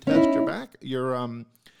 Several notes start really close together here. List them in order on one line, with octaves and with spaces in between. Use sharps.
C#4 D#4 E4